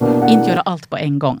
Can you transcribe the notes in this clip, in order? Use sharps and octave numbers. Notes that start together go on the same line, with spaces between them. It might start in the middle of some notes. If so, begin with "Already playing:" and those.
Already playing: B2 A#3 D4
F#5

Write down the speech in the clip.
inte göra allt på en gång.